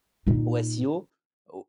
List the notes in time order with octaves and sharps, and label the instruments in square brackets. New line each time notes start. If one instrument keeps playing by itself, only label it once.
[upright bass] A#2 D#4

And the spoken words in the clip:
au SEO,